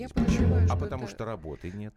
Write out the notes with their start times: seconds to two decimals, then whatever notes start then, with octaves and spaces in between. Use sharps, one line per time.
0.17 A#3
0.28 E3
0.39 F2